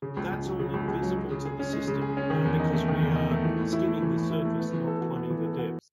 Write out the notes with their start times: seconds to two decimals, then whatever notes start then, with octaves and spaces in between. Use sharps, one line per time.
0.02 C#3
0.17 C#2
0.31 C#2
0.46 F#3
0.59 C#3
0.74 C#2
0.88 C#2
1.03 F#3
1.17 G#3
1.31 C#3
1.45 G#4
1.59 C#4
1.73 G#3
1.87 C#3
2.01 G#4
2.17 C#4
2.30 D#3
2.45 E2
2.60 D#4
2.73 A3
2.88 D#3
3.02 E2
3.16 D#4
3.31 A3
3.45 E3
3.59 A2
3.73 E4
3.87 A3
4.02 E3
4.16 A2
4.30 E4
4.45 A3
4.59 B3
4.73 E3
4.88 A4
5.01 F#4
5.16 B3
5.30 E3
5.45 A4
5.59 F#4